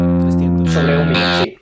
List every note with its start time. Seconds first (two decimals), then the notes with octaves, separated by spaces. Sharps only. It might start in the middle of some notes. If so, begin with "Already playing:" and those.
Already playing: F2
0.66 E2
1.14 F2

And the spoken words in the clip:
trescientos? Sobre un millón, sí.